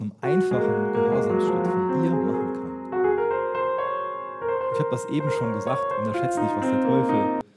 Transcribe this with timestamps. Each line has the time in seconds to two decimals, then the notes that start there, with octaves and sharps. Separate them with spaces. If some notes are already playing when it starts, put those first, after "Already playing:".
0.23 F#4
0.51 G#3
0.58 A#3
0.95 A#3
1.06 A#3
1.12 G#3
1.30 F#3
1.47 F3
1.65 F#3
1.89 C4
2.13 G#4
2.23 A#4
2.34 G#4
2.92 F#4
3.04 G#4
3.18 A#4
3.31 C5
3.55 C5
3.78 C#5
4.42 A#4
4.48 C5
4.61 C5
4.72 A#4
5.20 C5
5.27 A#4
5.34 C5
5.43 C#5
5.67 C#5
5.91 C5
6.14 F4
6.37 D#4
6.62 C4
6.85 A#3
7.09 D#4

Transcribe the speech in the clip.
einem einfachen Gehorsamsschritt von dir machen kann. Ich habe das eben schon gesagt, unterschätze nicht, was der Teufel